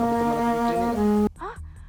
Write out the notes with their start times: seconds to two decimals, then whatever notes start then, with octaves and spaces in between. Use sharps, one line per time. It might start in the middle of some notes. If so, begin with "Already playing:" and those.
Already playing: A#3
0.94 G#3